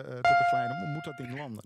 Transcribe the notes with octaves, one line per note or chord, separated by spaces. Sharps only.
F5